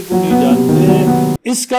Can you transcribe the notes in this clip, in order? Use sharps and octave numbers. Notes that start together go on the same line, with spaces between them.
F#3
B3
C3
D#3
F#3
B3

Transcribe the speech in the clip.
को नहीं जानते हैं। इसका